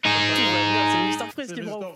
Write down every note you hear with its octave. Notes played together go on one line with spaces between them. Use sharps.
D#4 G#4